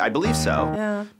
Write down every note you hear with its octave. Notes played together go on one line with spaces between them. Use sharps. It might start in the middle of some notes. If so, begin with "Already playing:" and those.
Already playing: C#4
D#2
D#3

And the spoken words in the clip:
I believe so. Yeah.